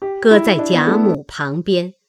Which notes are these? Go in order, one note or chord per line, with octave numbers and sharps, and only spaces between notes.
G4
E4
D4
B3
A3